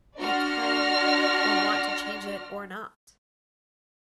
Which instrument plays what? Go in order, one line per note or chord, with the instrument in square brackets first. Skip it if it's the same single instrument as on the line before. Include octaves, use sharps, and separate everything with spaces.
[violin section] D4 F#4 D5 C6 F6 A#6